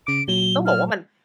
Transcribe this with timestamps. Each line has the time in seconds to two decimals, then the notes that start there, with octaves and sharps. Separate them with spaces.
0.07 C#3 D6 D7
0.28 A#2 F#3 G7
0.66 F6